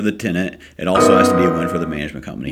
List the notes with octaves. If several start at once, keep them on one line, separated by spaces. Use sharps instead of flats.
F#2 D#3 B3 D#4 D#6